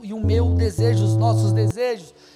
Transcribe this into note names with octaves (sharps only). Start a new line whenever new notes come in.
F#2
F2
A2